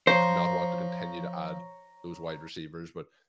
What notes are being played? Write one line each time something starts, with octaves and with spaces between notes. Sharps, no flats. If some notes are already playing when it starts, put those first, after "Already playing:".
F3 C5 C#5 A#5